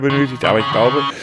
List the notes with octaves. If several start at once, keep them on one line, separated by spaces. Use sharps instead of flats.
D#3
C3
C#3
D#3
C#3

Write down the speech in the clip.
benötigt, aber ich glaube,